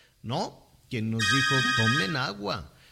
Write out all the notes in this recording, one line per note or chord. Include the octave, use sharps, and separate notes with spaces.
D#6 G6 G#6 A#6